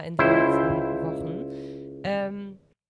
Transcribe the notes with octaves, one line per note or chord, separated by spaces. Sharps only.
C#2 E4 C5